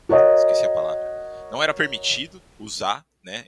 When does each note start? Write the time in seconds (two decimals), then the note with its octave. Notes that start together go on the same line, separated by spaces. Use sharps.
0.09 F#4 A#4 C#5 D#5 F#5